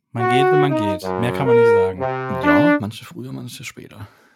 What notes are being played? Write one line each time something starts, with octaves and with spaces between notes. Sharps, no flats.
F#4
D#4
F#2
A#4
C3
D4